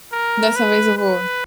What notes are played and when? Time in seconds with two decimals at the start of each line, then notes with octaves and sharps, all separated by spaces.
0.12 A#4
0.56 B4
0.98 B4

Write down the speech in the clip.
Dessa vez eu vou